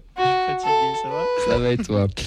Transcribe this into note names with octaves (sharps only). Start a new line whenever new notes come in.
F#4
A4
B4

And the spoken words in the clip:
Je suis fatigué, ça va? Ça va et toi?